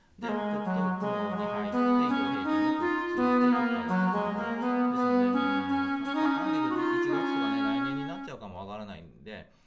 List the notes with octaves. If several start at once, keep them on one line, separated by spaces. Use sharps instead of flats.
A#3
G#3
F#3
G#3
F#3
G#3
B3
C#4
D#4
F4
B3
B3
A#3
F#3
G#3
A#3
B3
B3
C#4
C#4
C#4
D#4
C#4
D#4
F#4
F4
D#4
C#4